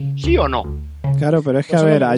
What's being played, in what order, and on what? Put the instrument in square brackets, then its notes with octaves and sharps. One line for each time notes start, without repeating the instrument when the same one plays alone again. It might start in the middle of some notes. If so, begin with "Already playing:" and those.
Already playing: [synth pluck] C#3
D2
D2
C#3